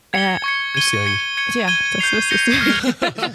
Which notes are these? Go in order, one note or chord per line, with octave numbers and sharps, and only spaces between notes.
G#6 C#7 G7
C#6 G#6 C#7
G#6 D#7 G7
G#6 C#7 G7
G#6 C#7 G7
G#6 D#7 G7
G6 C7 F7
G6 A#6 C#7 G7
F6 A#6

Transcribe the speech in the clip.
Äh, Wo ist sie eigentlich? Ja, das wüsstest du.